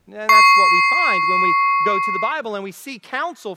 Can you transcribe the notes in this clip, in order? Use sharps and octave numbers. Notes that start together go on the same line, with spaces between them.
C#6 C7